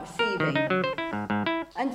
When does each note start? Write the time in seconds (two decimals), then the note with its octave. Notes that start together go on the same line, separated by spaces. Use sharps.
0.19 A#4
0.40 D#3
0.56 D#4
0.70 F#3
0.84 C5
0.98 E4
1.13 G#2
1.30 G#2
1.46 E4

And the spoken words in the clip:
receiving, and